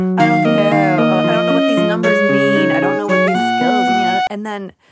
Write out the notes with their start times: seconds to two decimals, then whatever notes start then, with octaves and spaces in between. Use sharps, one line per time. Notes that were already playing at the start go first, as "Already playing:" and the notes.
Already playing: F#3
0.19 D#3 F5
0.45 A#3 D#5
0.72 D#3 F5
0.98 A#3 D#5
1.24 F3
1.50 C#4
1.77 F3
2.03 G#3 C#5
2.29 C#3
2.56 D#4
2.82 G#4
3.08 F#3 C#5
3.28 F5
3.35 A#2 F#5
3.61 B3
3.88 A#2